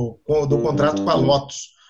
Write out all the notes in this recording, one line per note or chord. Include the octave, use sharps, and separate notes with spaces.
A#2
G2
G2
E2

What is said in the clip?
do contrato com a Lotus.